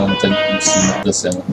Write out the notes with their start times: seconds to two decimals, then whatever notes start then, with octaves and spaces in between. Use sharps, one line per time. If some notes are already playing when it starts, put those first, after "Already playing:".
0.09 B4
0.31 D#4
0.67 D#4
0.81 C2